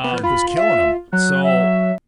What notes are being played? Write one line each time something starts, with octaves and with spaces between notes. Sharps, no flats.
B3
F4 B5
E5
F#3 F#6
E5